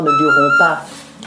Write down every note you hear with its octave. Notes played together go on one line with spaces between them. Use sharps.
E6
F6
E6
F6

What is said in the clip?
ne dureront pas